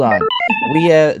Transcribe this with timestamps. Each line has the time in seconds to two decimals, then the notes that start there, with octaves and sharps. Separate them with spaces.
0.11 D#5
0.21 A4
0.31 B5
0.40 F5
0.50 A5